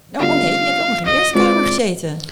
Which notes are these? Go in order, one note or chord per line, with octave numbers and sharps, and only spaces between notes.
D3 G3 B3 F4 F5
D#5
G#3 C4 F4 B4 D5